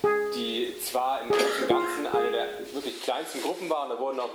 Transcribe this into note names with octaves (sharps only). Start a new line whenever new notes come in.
G#4
G#4
F4
G#4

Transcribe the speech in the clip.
die zwar im Großen und Ganzen eine der wirklich kleinsten Gruppen waren, da wurden auch